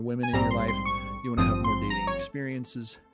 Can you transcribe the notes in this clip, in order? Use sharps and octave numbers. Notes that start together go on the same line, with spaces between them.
G#5
A#1 G#2 G3 C4 A#5
C6
C6
C#6
G#1 G2 F3 C4 D#6
C6
A#5
C#5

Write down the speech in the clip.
women in your life you want to have more dating experiences